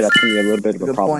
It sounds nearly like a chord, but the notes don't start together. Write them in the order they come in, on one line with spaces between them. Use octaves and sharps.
F6 A6 F#7 C7